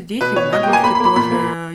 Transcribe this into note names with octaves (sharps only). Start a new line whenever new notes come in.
B2 B4
B2 C#5
B2 D#5
G5
A#3
G#5
A#3 B5
B5
A#3
B5
A#2 B5
A#3